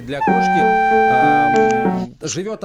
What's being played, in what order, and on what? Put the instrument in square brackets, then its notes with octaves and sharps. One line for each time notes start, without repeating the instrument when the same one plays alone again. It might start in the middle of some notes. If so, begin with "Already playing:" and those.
[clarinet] A5
[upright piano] F#3 [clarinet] G5
[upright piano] A3
A3
D3
A3
F#3